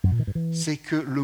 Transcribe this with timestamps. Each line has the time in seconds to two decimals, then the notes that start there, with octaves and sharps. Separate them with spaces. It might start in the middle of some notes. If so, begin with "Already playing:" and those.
0.04 F#2
0.12 A#2
0.19 D#3
0.27 G2
0.35 E3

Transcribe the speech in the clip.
c'est que le